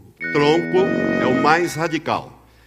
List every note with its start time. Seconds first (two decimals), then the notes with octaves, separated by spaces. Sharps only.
0.21 E2 F#6 A#6 C#7
0.76 F#1 D#5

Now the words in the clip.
tronco é o mais radical.